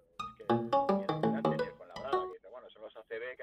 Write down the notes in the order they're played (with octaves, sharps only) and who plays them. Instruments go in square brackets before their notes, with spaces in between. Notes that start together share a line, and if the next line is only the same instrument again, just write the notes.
[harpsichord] D#6
A#2
C#4
G3
D#3
A1
D#2
B4
B5
F#4